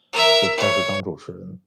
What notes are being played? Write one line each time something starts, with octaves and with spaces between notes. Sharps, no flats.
A#4 E5
C#5